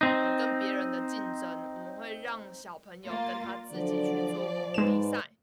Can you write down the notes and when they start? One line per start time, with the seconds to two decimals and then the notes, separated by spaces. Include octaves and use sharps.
0.01 C4 D#4
3.05 A#3 F4 A6
3.72 D3 F3 F#3 D5
4.74 G#2 G#3 B4 E7